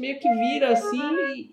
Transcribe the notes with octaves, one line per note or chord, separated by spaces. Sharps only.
F5
F5
F5
G#4
D4
C#5